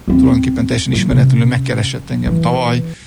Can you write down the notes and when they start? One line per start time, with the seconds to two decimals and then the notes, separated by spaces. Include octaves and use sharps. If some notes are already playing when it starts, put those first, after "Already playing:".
0.08 D#2 C4
0.93 F#2 F#3
1.11 C3 C#4
2.27 E3